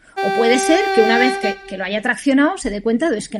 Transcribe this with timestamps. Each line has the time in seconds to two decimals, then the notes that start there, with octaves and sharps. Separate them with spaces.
0.18 G4
1.43 G4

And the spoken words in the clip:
o puede ser que una vez que, lo haya traccionado se dé cuenta de que